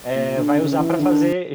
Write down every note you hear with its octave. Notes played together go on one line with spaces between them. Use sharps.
A#2
D3
C#3
E3
D3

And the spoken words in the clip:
é, vai usar para fazer